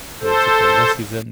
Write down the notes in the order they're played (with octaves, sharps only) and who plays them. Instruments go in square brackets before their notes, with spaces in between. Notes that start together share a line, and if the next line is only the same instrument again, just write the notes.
[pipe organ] A4 C5